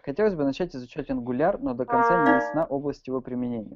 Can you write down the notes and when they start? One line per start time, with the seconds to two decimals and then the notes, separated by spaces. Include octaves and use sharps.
1.90 A#3
2.26 D#4 D5 F5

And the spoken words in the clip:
Хотелось бы начать изучать Angular, но до конца не ясна область его применения.